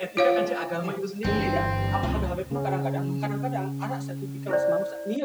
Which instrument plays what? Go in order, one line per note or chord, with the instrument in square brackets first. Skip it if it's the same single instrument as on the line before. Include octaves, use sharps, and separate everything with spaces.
[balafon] F4 C#5 F5
[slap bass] G1 D3 E3 [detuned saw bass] G2 [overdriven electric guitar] C4
[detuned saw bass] C#2 [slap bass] B2 E3 F3
[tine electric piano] C#3 C#4
[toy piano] E4 C5 D5